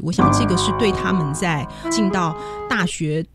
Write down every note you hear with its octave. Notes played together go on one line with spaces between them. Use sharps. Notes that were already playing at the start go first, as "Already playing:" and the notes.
G#1 D4 D6
F#4
E4
G#4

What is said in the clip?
我想这个是对他们在进到大学。